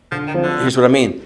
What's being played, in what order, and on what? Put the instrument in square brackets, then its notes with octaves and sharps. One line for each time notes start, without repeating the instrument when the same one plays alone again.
[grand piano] D3 [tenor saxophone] F3
[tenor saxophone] D#3
[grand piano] F3 C4 F4
[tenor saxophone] D3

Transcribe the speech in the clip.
Here's what I mean.